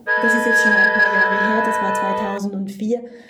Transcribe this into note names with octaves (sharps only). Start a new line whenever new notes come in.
A4 B4 D#5 G#6